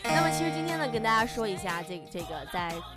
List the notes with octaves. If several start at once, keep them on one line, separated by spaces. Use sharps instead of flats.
D#3 A#3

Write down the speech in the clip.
那么其实今天呢，跟大家说一下，这个这个在。